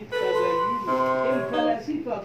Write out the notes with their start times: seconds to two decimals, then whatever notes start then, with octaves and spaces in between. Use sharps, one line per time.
0.12 A4 B4
0.34 C6
0.87 C3
1.30 C#5
1.53 D#4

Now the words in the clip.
التغير. الفلاسفة